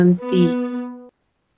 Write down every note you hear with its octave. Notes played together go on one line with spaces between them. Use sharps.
B3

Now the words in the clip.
en ti.